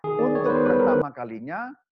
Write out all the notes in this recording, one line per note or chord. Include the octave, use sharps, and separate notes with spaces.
D#3 G#4
D#3 D5
D#3 C#5
B4
B3 C5
G3 B4
D#3 A#4